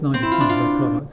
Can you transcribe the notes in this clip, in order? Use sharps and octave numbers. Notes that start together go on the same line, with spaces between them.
C4
E4
F4
D4
F4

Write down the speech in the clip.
90% of their products